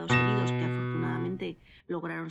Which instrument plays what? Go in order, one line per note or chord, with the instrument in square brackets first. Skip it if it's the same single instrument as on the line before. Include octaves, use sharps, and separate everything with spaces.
[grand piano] B2 A#6 E7